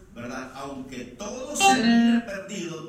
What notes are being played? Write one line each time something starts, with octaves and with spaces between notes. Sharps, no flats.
G4
C4
A3
A#3